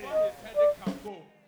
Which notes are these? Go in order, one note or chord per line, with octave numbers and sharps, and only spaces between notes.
D#5
D5